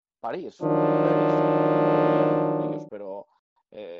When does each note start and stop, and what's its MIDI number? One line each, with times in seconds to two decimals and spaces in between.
0.62 2.84 51
0.62 2.84 53
0.62 2.84 54
0.62 2.84 62